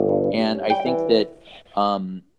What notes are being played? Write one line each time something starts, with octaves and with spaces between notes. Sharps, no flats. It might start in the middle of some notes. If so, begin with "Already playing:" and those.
Already playing: G1
G2
G2
G3
C#4
G3 G5
E3